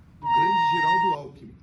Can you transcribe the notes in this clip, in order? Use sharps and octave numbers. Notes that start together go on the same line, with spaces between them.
A#5